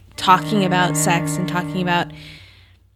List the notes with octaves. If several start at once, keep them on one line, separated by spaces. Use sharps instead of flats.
D#3 D4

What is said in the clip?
talking about sex and talking about